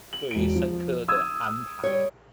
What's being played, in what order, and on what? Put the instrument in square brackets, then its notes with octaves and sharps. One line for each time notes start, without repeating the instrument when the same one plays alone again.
[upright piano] F#7
E1 D7
F3
D#6 E6 G#6
[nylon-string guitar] G3 C#5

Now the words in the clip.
对于生科的安排，